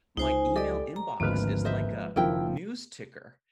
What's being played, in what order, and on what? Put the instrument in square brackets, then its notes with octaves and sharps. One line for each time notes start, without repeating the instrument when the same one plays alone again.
[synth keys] C#2 [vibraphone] D#4 C5 G#5
[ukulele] G4 D#5 [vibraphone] A4 D5
[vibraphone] A#5
[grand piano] G#1 D2 F6 [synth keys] F3 G#3 B4 [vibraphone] A#3
[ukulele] C5 D#5 E5
[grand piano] F#1 D#3 F3 [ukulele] E4 A#4 G5